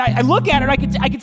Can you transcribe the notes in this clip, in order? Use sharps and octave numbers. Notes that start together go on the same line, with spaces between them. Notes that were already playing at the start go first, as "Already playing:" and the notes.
B2 G#3
E1 A2 G#3 B3
C2 C3 E3 G3